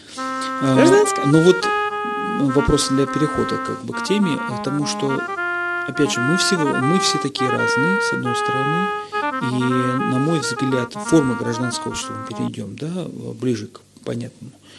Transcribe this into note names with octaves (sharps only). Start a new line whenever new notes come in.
C4
D#4
G4
A#4
G#4
G#4
C4
A#3
C4
C4
A#3
D4
A#3
A#3
G#3
G3
G#3
A#3
F4
G4
F4
F4
G#3
F4
D4
D#4
F4
G4
G4
G#4
A#4
G#4
G#4
D4
C4
A#3
G#3
A#3
C4
G#4
G#4
G#4
A#4
G#4
A#3
G#3
A#3
D4
D#4
F4
D#4
A#3
C4
G#3